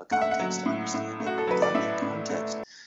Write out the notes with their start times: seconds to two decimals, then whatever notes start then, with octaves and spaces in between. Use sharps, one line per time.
0.11 A3 F#5
0.21 E5
0.31 F#5
0.39 F#3
0.66 A2
0.94 A2
1.20 A3
1.26 F#4
1.38 A4
1.47 F#3 B4
1.62 D5
1.74 A2 E5
2.02 A2
2.30 A3